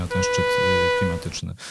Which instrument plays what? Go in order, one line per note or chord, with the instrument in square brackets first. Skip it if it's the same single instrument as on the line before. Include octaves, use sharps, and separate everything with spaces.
[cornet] B4